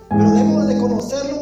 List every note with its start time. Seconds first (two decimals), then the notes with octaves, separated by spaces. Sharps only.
0.11 G#2 E3 G#3 G#5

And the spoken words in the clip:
pero debemos de conocerlo